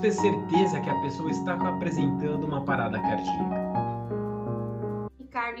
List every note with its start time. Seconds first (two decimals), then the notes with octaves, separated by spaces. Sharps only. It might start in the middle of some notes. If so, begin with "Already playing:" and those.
Already playing: F#3
0.18 G#2 A#5
0.54 F#3 G#5
0.89 F#2 A#5
1.25 C#3 F#3
1.61 F#2 A#5
1.97 C#3 F#3
2.33 F#2
2.68 F#3
2.97 A#5
3.04 F#2 G#5
3.27 G#5
3.40 F#3
3.51 D#5
3.74 A#2 G#5
4.11 G#3
4.46 A#2
4.82 G#3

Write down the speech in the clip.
ter certeza que a pessoa está apresentando uma parada cardíaca? Ricardo,